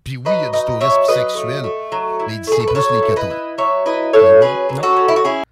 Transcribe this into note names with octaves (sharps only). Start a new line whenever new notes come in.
F#3 B4 D#5
D#4 B4 D#5
F#3 C#5 E5
F#3 B4 D#5
A3
A3
F#3
E4
A3 G#4
A4
B4
F#3 A4 C#5
E4
B4 D#5
E4
F#3 C#5 E5
E4 B4 D#5
F#3 A4 C#5
C#4 G#4 B4
F#3
F#4 A4
C#4
E4
F#4
C#4 E4 G#4